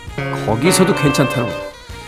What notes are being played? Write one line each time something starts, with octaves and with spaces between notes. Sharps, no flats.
C#3 F3
F#3 G3 B3 D4
C5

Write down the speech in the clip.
거기서도 괜찮다는 거죠.